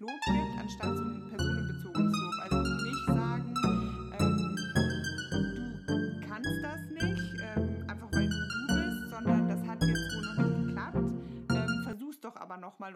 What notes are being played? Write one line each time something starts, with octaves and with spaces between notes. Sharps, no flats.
G#5
A5
C#2 B2 G3 A#3 A#5
F#2 D3 G3 A#3 E6
E2 C#3 F3 F#6
G#2 E3 G#3 E6
D#6
E6
C#2 C#3 F#3 A#3 E6
F6
F6
E6
D2 C#3 F3 A#3
E6
C2 B2 F#3 A3 D#6
F#2 D3 F3 G#3 E6
E6
G6
F2 C3 D#3 F#3 A3 G#6
G6
G6
F#6
G1 F#2 D#3 G3 G6
G2 D3 F3 A3 G6
G1 G2 E3 G#6
A1 G#2 F3 G6
G6
G6
F2 C3 E3 A3
E2 C3 E3 G#3 G6
F#6
F6
D2 D3 F#3 A#3 F#6
G#2 F3 A#3
A1 G2 E3 G#6
G6
F#6
F6
E2 C#3 F3 A#3
C#2 C3 F3 A#3
E2 C3 F3 A#3 F6
F6